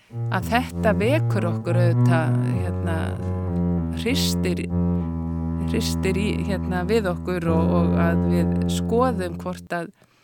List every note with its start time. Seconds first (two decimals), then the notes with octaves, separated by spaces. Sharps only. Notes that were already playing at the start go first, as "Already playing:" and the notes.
0.11 A#2
0.41 E2
0.73 F2
1.03 A#2
1.33 A2
1.65 A#2
1.95 B2
2.25 B2
2.55 F#2
3.18 F#2
3.47 F2
3.78 E2
4.09 F2
4.70 F2
5.01 E2
7.45 F2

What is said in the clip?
að þetta vekur okkur auðvitað hérna, hristir hristir í, hérna, við okkur og, og að við skoðum hvort að